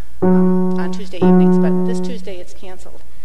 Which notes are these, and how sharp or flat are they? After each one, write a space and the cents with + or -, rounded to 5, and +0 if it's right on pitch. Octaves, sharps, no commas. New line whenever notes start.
F#3 -10
F#3 -25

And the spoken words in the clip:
um, on Tuesday evenings. But this Tuesday, it's canceled.